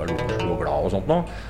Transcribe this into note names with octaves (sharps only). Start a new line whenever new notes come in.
B2
B2
A2
F#3